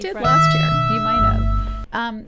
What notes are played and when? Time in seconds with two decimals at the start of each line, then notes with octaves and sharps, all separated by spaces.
0.24 D#3 E5
0.68 B2 D4
1.16 G1 A3